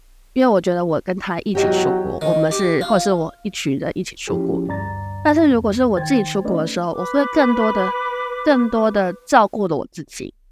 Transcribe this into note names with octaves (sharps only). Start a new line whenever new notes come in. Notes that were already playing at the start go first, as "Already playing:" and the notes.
E2 F#3 G4 D#5
D#3
G4
F4
F3 C#4 E4 G4 G#4
D2 G2 D5 A#5 A6
C2 F2
D#3 C5 G5 G#6 A6
A3 C#4 D#4 B4 D5 D#5
B4 D6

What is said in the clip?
因为我觉得我跟他一起出国，我们是或者是我一群人一起出国。但是如果是我自己出国的时候，我会更多的、更多的照顾了我自己